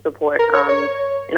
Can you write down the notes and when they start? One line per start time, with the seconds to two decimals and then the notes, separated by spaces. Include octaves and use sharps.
0.39 A#4
0.54 C#5
0.69 C#5